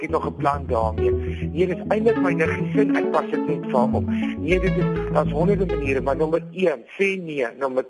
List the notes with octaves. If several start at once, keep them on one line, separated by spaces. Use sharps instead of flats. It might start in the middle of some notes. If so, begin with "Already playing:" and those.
Already playing: G#4
E2
E2
C#3
E2
E2
E2
E2 F#4
E2
E2
E2
E2
G#3
E2
C#3
A4
C#4 G#4
E3
F#2 A4
E3
C#4
C#4
F#4
A3
A3 G#4
C#4 A4
E3
A3
A3
F#2
A3
C#4
F#2
A1 C#5
E3 C#5
E3 A4
A1 G#4
E3
A1
E3
A1
A1 G#4
G#2
A1
E3